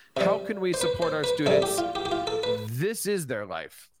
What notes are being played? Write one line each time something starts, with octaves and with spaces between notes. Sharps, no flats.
C3 G3
C5
B4
C5
B4
C3 G3 A4
G4
F4
G4
G4
F4
A4
B4